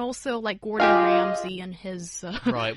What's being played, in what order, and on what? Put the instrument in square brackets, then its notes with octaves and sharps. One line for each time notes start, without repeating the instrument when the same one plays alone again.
[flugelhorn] F4 [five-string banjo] G4 G#4 F5 [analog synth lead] D#5